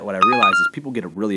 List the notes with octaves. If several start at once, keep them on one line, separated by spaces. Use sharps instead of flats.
D#6
G#5
D#6
F6